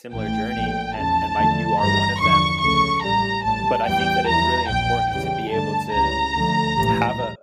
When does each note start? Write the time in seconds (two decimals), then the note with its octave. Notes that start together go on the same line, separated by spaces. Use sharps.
0.13 A1 A2 E3 G5
0.55 A#1 A#2 F3 A3
0.96 E2 C#3 F3 A5
1.38 E2 D3 F3 A3
1.79 G1 G2 E3 G3 A#5
2.20 E2 D3 F3 C#6
2.62 C#2 C#3 F3 A3 C#6
3.03 A1 A2 G3 A#5
3.44 A1 A2 G3 A5
3.86 E2 E3 G3 G5
4.28 E2 E3 G3 A#5
4.69 A#1 A#2 F3 G5
5.10 E2 C#3 E3 G3 G5
5.52 G2 D3 A3 A5
5.93 C#2 C#3 E3 G3 A#5
6.35 D2 D3 F3 A3
6.76 A#1 A2 E3 G3